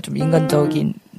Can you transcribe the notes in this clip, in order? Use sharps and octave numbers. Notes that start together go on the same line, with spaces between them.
C4
C4
F3
D#3